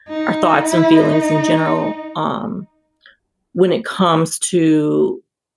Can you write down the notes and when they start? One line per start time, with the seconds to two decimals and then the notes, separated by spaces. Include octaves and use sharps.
0.09 D#4
0.65 E4
0.95 D#4